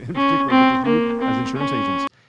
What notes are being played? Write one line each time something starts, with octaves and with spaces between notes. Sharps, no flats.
C#4
C4
A#3
C4
C#4